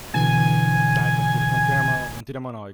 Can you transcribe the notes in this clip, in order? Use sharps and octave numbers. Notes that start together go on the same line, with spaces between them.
B2 D3 E3 G#5